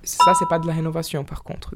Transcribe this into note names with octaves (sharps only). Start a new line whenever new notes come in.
B5 E6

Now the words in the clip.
Ça, c'est pas de la rénovation, par contre.